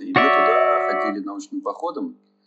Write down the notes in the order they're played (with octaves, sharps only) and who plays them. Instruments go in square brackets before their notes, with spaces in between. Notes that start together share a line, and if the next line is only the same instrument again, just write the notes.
[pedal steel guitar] F#4 C#5 D5 E5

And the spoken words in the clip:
И мы туда ходили научным походом,